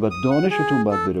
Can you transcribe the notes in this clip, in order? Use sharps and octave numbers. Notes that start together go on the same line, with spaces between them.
D#6
F#5
G#4
A4